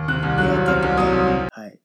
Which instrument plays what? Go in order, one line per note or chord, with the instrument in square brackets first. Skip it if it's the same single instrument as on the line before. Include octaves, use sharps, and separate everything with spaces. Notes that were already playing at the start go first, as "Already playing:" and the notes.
Already playing: [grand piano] D#2
C3 F#6
C2
F#3 F#6
C2
C3 F6
C2
F#3 D#6
C2
C3